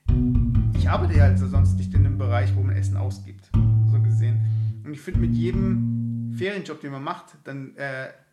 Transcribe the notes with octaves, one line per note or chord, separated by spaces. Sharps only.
B2
A#2
A2
F2
F2
F#2
F#2
G2
A2
A#2
A#2